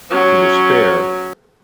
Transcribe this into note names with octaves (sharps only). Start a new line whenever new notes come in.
F#3 C#4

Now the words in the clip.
to despair.